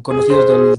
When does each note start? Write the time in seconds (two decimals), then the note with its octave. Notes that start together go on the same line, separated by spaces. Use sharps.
0.11 G#4
0.30 C5
0.50 G#4